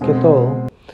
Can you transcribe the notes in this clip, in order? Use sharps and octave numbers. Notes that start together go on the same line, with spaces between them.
B2 G#3 C4